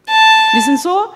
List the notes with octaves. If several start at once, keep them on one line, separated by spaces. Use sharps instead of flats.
A5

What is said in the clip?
Wir sind so